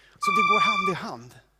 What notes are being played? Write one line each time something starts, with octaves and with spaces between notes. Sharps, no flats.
D6